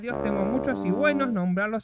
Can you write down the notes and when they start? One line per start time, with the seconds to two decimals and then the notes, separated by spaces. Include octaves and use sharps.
0.11 C#2
0.69 G2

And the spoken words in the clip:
Dios, tengo muchos y buenos. Nombrarlos